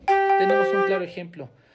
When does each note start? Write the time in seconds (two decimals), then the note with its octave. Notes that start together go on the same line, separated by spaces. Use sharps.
0.08 G4 G5
0.30 G5
0.50 C5